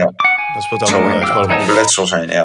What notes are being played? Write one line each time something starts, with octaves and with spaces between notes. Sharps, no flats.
F#5 D6
G#5
G#3 A3 D4 A#4
F5 G5 D6 E6
E3 D#4 C#5 D#5 A5
D#5 A#5 B5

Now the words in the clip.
ja. Dat speelt ook Zo wel, mee. Een beletsel zijn, ja.